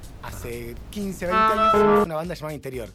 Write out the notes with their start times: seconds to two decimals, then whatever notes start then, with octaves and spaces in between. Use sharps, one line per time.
1.31 A3
1.57 E5
1.74 G#3 A4
1.87 A#3